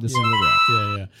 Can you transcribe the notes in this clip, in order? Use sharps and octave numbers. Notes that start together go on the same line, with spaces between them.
C6
E6
B5
E6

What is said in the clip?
This Yeah. is where we're at." Yeah, yeah.